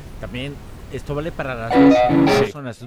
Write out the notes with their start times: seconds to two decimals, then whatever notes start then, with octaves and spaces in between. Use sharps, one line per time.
1.71 C#4 F4 B4 D5 F#5
1.91 D#5 F#5
2.09 C#3 E3 D4
2.27 G#2 B2 G4 G#4 C#5 G5